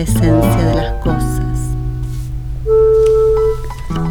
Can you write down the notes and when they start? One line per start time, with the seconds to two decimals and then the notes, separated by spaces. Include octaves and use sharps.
0.23 A#2
2.66 A4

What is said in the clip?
esencia de las cosas.